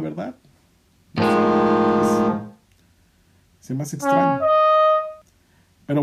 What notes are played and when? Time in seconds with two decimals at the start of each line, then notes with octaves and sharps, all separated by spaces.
1.18 A2 D#3 F3 G#3
4.03 C#4
4.42 D#5